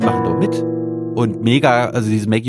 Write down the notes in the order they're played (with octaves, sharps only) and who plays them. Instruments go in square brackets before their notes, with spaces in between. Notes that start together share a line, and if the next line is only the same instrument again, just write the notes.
[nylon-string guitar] A#2 E3 B4 D5 F#5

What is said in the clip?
machen doch mit. Und Mega, also dieses Make